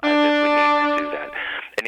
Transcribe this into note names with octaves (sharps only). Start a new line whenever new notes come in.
D4